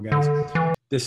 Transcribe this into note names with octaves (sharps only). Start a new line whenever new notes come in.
D3
E3